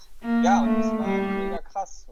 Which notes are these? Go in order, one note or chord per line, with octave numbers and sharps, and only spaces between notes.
A#3
A3
G3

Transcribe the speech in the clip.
Ja, und das war mega krass.